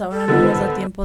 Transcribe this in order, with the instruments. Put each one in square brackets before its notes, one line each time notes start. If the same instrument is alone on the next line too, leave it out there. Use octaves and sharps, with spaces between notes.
[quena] A4
[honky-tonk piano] D3 D#3 B3 [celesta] F4 E6 A6
[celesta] B4 C5